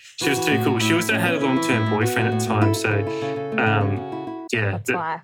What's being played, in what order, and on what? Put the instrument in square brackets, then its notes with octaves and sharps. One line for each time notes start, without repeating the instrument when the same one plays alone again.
[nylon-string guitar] E3 [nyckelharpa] F#4
[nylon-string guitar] E3
A2
A2
[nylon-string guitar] A2 [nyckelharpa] E4
[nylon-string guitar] A2
[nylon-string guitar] A2 [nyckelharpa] C#4
[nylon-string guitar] B3
[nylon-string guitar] E3 [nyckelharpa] E4
[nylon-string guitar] E3
A2
A2
[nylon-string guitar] B3 [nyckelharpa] F#4
[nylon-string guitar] A2
A2
A2
[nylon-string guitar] E4 [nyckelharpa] A4
[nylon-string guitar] E4
C#3
E4
C#3
C#3
A3
C#3
[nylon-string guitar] C#4 [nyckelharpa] F#4
[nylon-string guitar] C#3
E4
E4